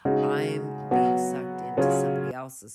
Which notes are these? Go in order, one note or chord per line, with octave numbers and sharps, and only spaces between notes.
C#3 G#3 D#4 F#4
F#3 B3 F#4
C#3 F#3 C#4 F4